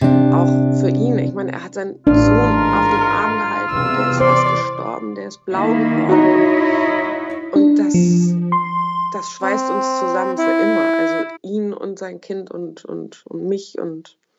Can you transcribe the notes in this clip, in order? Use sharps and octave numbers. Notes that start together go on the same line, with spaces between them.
C3 D4
A1 D4 F4
G#2 G#3 A#4
E2 C3 E6
C5 D5 C6
D#3 A#3 E4
D#4 E4 F#4 C#5 D#5
D4
F3
C6
C4
E4